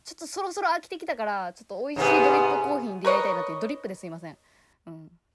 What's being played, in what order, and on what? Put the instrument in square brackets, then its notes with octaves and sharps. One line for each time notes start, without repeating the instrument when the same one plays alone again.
[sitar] G#2 C3 B3
[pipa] A#4 B4 C#5 D#5